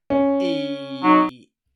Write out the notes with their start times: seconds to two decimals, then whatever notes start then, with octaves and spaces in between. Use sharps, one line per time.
0.10 C#4
1.03 F#3 D#4